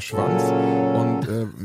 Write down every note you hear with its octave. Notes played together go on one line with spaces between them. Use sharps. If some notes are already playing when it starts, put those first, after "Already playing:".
A#2 C#3 F#3 C#4 A4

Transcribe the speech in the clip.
Schwanz und äh,